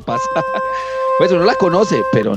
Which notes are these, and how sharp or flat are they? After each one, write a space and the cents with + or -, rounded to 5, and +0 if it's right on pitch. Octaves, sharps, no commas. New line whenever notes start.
C5 +5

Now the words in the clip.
pasa? pues uno la conoce, pero